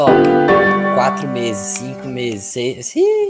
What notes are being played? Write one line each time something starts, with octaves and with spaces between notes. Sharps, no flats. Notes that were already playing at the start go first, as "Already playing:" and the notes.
D3 B3 F4 G4
G3 D5 F#5 C#6 A6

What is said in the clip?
ó. Quatro meses, cinco meses, seis.